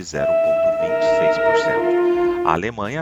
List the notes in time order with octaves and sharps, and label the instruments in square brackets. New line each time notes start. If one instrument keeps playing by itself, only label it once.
[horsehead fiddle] E5
A#4 E5
F4